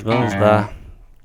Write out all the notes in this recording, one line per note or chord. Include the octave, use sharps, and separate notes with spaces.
C3
G#2
G2